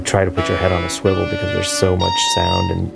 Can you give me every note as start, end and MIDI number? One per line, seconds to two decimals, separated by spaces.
0.37 0.98 52
1.05 1.94 62
2.00 2.76 82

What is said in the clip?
try to put your head on a swivel because there's so much sound and,